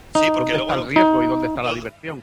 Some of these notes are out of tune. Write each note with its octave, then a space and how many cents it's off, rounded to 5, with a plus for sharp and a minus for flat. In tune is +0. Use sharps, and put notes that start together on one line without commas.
D#4 +0
D#4 +20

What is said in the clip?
Sí, porque ¿Dónde luego. está el riesgo y dónde está la diversión,